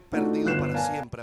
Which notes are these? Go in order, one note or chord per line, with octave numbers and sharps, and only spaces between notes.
A3 D4 D#4 F4 F#4
G1 F4 F#6 C7 E7
A#4 D5 F5 G#5 A5